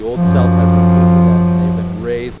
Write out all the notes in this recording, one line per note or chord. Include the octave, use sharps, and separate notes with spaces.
F#2 F3